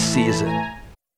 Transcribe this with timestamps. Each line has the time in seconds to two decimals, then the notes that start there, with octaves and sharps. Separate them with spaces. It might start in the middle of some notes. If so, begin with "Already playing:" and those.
Already playing: A2 E3 A3
0.13 A5 B5
0.45 G#5 A#5